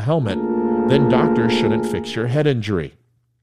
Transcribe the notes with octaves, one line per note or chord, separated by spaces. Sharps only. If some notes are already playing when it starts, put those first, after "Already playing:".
D2 A#3 F4 G#4 A#4 A5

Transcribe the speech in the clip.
helmet, then doctors shouldn't fix your head injury.